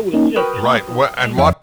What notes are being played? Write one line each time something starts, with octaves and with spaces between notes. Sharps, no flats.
A#3 C#4 D#4
F#4 A#4 B4 G5 D#6
F2 E4 C#5 E5